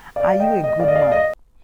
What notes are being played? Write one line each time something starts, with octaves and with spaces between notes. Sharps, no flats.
D5 F5
D#5 G5
D#5
D5 F5
D#5
D5 F5
D#5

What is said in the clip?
are you a good man?